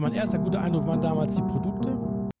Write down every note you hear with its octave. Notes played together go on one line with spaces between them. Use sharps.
A#2
C2
F#3
C2
A#2
C2
F#3
C2
A#2
C2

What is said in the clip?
mein erster guter Eindruck waren damals die Produkte.